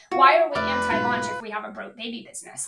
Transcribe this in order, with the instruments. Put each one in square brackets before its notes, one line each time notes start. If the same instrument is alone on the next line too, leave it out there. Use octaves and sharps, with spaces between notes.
[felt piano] F4 F5 [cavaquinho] F#4
[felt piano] F1 F6 A6 [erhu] B4 [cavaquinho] D5 E5 D6
[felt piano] B1 G#2 B2 [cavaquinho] F4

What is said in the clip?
Why are we anti launch if we have a broke baby business?